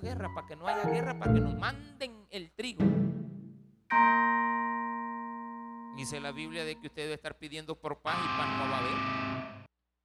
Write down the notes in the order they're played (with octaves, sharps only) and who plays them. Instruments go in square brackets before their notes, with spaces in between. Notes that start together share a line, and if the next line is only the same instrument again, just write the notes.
[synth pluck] F#2
B5
G#4 D#5 F5 F#5 G#5 A5
E3 A#4 C#7
A#1 G2 A#2 F3 A3 F5
G#2 C#3 E3 F3 G3 A3
[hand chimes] A#3 A#5 C6 G6 A#6 D7
[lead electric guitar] G#2 C3